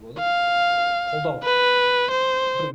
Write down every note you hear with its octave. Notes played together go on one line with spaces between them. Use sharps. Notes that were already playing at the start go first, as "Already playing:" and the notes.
F5
B4
C5